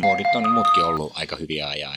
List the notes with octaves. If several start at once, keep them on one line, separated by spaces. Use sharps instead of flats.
F5
F5
D#6
D#6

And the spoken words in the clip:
Fordit on muutkin ollut aika hyviä ajaa.